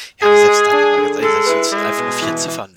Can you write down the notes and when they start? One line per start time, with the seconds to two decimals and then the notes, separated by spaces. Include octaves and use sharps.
0.23 G#3 G#4
0.47 G#3
0.72 D4
0.97 D3
1.22 G#3 A4
1.47 E4 B4
1.73 G#3
1.97 B2
2.22 E3
2.47 E3